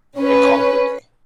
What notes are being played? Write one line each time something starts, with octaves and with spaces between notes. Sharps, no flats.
C#4 B4